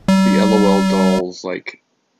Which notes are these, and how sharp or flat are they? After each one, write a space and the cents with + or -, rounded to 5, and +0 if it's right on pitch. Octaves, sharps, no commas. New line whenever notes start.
G3 -40